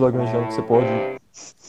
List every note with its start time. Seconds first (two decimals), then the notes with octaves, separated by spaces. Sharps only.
0.12 A2
0.68 E2 G2 C3 C4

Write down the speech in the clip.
Lagrangiano que você pode